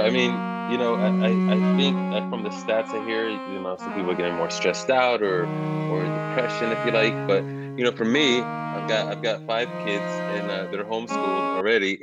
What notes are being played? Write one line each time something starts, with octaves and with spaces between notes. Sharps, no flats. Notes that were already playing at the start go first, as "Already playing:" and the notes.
Already playing: F#3
A#3
F#3
D#4
C#4
C4
C#4
C4
C#4
C4
C#4
C4
C#4
C4
C#4
C4
F3 A#3
G#3
F#3
G#3
D#3 F#3
F#3
G#3
C#3
C4
D#3 A#3
F3 D#4
G#3 C#4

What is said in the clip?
I mean, you know, I, I, I think uh, from the stats I hear, you know, some people are getting more stressed out or or depression, if you like. But you know, for me, I've got I've got five kids and uh, they're homeschooled already,